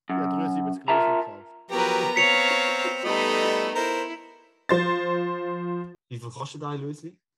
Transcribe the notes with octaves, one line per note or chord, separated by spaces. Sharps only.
F#2
F4 A#4 E5 A5 A#5
F3 F#3 B3 G4 A#4 B4 A#5
C4 C#5 F5 B6 C#7 F7
G3 A3 B3 D#4 A4 D#5 B5
E4 A#4 C5
F3 C5 A6